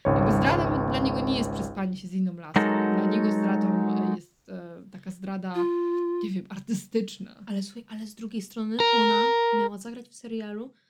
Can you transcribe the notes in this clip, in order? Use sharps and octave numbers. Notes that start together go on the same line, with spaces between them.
G#1 C#2 C#5
F#3 G#3 D#4 F#4 A4 A#4
F4
A#4